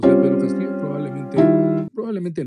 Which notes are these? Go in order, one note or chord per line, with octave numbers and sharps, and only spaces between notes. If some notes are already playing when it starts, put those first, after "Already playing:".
G3 C4 C#4 F4
D#3 G3 E4 F4